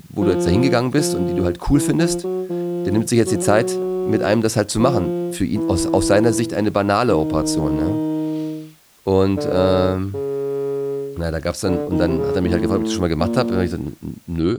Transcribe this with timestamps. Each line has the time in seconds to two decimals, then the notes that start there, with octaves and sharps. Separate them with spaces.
0.21 F3
0.98 F3
1.73 E3
1.98 F3
2.24 F#3
2.50 F3
3.26 F#3
3.35 F3
3.43 F#3
4.80 F3
5.55 E3
7.09 D#3
9.37 D3
10.14 C#3
11.66 D3
11.92 D#3
12.08 C3
12.18 C#3
12.43 A2
13.19 A#2